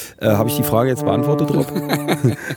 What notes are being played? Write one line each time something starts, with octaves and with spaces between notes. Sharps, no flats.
D3
D3
D3